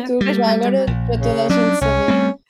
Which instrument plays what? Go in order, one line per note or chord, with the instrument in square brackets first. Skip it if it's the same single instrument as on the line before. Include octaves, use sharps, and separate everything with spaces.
[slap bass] G3
A#1
[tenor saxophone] C#3
[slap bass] F#3 C#4 [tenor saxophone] D4
[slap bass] C2 [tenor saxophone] C#4
[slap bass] G3 A3 C4